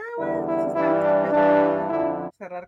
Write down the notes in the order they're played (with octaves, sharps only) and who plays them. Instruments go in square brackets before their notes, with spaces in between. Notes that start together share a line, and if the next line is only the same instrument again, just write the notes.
[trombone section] E2 D3 G3 E4
E4
G2 E3 G3 E4
D4
G2 E3 G3 D4
F2 D3 F3 E4